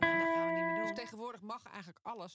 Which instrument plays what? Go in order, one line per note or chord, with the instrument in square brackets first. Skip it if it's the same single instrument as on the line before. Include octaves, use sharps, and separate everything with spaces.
[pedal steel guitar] E4